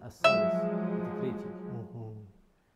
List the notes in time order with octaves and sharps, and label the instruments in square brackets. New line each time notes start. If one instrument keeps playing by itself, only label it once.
[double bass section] F3 F#3 G#3 [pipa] E5